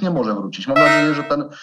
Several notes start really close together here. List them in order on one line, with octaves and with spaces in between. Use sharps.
E5 A#4 D#4